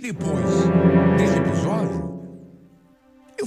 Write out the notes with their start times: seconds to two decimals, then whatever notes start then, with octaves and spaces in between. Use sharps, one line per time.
0.17 F2 C#3 E3 F#3 G3